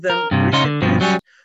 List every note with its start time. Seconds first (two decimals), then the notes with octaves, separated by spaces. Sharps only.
0.10 A#4
0.31 G2 C3
0.53 C#3 C#4 D#4 C#5 C6
0.64 D3
0.82 G2 B2 F3
1.01 F#3 G3 C#4